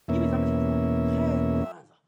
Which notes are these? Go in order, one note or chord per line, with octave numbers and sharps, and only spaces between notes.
E2 B2 A#3 C#4 E5